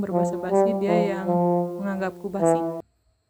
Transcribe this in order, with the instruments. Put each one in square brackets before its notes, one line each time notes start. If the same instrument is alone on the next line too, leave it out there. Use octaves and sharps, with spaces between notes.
[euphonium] F3
G3
F3
F3
E3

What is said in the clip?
berbasa-basi dia yang menganggapku basi.